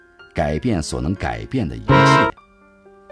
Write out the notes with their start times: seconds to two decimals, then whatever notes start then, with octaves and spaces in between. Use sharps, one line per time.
1.89 C#3 A3 E4 A#4 C5